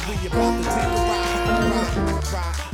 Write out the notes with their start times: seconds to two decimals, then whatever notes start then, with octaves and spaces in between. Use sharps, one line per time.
0.31 A#3 F4 A#4
0.66 A#1 F#3 A#4 F#5
0.86 F4 A#4
1.48 A3 A#3 D#5 F5 F6
1.96 G3 E4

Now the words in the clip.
We about to take a ride, ride, ride.